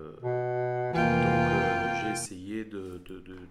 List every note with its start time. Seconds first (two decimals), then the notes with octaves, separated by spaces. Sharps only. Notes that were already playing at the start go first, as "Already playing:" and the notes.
0.22 B2
0.94 F1 E3 A#3 F4 G5